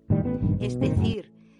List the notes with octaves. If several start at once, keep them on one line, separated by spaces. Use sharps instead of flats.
A2 D#3 G3
A1 B3
A#1 G2 D#3
B2
F#1 A#2 D#3 C4
F#2 A2 C#3 F#3